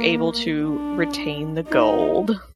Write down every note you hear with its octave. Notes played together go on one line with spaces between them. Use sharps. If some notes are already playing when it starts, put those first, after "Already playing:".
Already playing: A#3
D4
D#4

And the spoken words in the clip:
able to retain the gold.